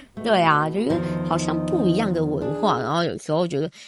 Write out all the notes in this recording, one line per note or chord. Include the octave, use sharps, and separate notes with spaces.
B2 A3
E2 D#3 F3
D#4
D4 G#4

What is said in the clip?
对啊，就是好像不一样的文化，然后有时候觉得，